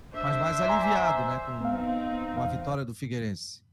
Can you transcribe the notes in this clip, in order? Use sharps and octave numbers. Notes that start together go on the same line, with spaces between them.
D4 C5 E5
G#5 A#5 C6
B3 C4 D#4 F5
E2 F5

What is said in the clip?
mas mais aliviado, né, com, com a vitória do Figueirense.